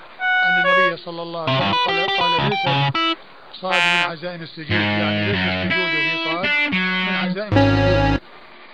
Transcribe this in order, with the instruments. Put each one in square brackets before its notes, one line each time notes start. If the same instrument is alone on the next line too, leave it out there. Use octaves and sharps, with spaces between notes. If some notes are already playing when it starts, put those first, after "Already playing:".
[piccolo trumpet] F#5
C#5
[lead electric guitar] C3
G2
B4
G4
G4
B4
C#2
G5
C#3
E4
[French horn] F3
[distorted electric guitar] G#2
F#2
E4
D4
F#3
[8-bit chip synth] G#1 C#4